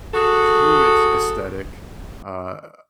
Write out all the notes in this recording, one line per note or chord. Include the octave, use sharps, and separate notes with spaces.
F#4 G#4 A4